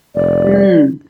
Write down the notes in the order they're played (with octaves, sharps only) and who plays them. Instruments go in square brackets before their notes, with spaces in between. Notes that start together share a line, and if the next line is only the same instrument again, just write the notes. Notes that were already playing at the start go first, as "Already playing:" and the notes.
[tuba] F1 [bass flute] D5